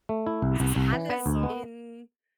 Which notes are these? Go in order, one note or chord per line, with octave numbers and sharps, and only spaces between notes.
A3
E4
C2
C2
C2
E3
B3
D2
B3